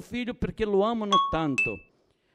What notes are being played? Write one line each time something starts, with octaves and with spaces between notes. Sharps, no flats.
C#6
E7